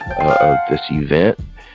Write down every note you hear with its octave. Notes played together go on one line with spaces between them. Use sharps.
A5
G5
C6
F5
F#5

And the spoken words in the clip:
uh, of this event